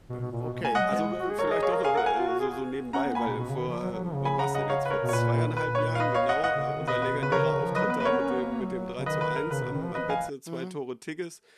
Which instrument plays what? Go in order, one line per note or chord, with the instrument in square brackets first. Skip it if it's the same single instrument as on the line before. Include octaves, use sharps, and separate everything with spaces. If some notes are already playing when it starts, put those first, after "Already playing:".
[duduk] B2
B2
A#2
B2
B2
[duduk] A#3 [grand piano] G#5
[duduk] G#3 [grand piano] D#5 F#5
[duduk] F#3
G#3
F#4
G#4
[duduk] A#4 [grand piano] C#5
[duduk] G#4 [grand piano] D#5
[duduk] G#4 [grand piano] C#5 F5
[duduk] A#4
[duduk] G#4 [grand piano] F5 G#5
[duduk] A#4 [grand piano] F#5
[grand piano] F5 G#5
[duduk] F4
F#4
G#4
[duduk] C#4 [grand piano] F#5 A#5
[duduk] B3
[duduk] A#3 [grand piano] G#5 B5
[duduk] B2
B2
C#3
D#3
F3
F#3
F#3
F3
C#3
[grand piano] G#5 B5
F#5 A#5
D#5 F#5
C#5 F5
B4
A#4 C#5
[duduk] B2
[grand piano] C#5
[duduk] A#2 [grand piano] B4
[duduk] A#2 [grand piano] B4
[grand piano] C#5
B4
F5
B4 D#5
C#5 F5
D#5 F#5
D#5 F#5
[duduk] C#3
C#3
D#3
[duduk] B2 [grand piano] B4 D#5
[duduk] B2
[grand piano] B4
[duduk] B2
[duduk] C#3 [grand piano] B4
[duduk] F3 [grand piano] A#4 C#5
[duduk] C#3
D#3
C#3
F3
[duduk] F#3 [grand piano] B4 D#5
[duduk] B3
[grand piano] B4
[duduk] A#3
[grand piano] B4
[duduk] B3 [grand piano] A#4 C#5
[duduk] C#4
B3
A#3
A#3
F#3
C#3
[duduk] D#3 [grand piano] B4 D#5
[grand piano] B4
A#4
[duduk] C#3 [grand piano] B4
[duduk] B2
D#3
F3
[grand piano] B4 D#5
F5 G#5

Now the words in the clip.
Okay. Also äh, vielleicht doch noch äh, so, so nebenbei, weil vor, wann war es denn jetzt? Vor zweieinhalb Jahren, genau, äh, unser legendärer Auftritt da mit dem, mit dem 3 zu 1 am, am Betze, zwei Tore Tigges.